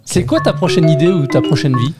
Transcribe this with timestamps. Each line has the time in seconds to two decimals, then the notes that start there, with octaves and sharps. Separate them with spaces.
0.37 D3
0.67 F#4
0.83 E5
1.06 F4
1.30 D#4
1.44 G4
1.74 D3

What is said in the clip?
C'est quoi ta prochaine idée ou ta prochaine vie?